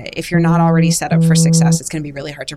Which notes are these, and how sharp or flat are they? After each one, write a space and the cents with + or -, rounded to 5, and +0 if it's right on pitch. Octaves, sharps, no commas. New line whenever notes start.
E3 +20
E3 -5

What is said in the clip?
if you're not already set up for success, it's going to be really hard to